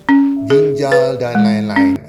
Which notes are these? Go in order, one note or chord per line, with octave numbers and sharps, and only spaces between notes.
C#4
G#4
B4
G#3
C#4